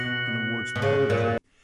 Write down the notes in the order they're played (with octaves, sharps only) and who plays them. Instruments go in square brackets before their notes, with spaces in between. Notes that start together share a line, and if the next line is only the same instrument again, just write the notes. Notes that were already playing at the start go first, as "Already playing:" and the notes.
Already playing: [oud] B2 [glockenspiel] F#6 A#6 C#7 F#7
[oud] B2
C#3
A#2